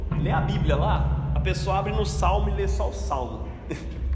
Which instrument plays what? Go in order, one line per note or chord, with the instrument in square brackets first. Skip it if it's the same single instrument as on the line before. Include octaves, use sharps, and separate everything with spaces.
[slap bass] F1 D2 C3 E3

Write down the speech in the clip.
lê a Bíblia lá, a pessoa abre no Salmo e lê só o Salmo.